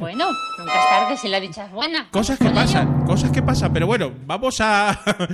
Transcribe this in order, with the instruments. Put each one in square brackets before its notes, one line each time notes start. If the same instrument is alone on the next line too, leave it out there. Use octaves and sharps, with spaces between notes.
[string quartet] E6
D#5 F#5 C6
[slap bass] F1 D3 B3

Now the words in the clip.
Bueno, nunca es tarde si la dicha es buena. Cosas que pasan, ello. cosas que pasan, pero bueno, vamos a